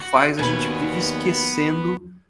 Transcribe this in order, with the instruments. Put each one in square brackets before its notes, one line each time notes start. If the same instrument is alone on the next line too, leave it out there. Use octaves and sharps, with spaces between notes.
[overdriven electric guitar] F#4
[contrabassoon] D#2 [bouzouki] B2 B4 [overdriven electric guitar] B3 G#5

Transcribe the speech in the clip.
faz, a gente vive esquecendo